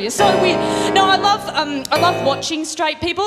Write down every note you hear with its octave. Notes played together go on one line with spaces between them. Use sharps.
D#2 G#2 C3 G3
A1 A2 F3 D6